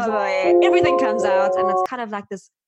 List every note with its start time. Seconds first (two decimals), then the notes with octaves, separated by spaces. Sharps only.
0.07 C5 F5 G#5 C6
0.44 F4 G#4 C5 F5
0.82 G#4 C5 F5 C6
1.19 F#4 C#5 F#5
1.57 F#4 C#5 F#5 C#6